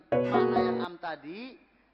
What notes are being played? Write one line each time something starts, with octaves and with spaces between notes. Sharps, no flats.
B2 B4 C#5
A#3 F#4 G#4
A#3 F#4